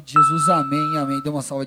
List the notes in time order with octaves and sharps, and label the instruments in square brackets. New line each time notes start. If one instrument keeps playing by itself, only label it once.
[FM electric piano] E6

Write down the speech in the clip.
de Jesus. Amém, amém. Dê uma salva